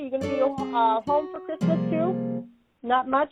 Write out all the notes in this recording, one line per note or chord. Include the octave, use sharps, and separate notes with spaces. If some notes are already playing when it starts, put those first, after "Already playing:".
D4 A4 C#5 D5
C4 G#4
F#4
C3 F3 G3 A#3 G#4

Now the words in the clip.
You're going to be uh, home for Christmas too? Not much.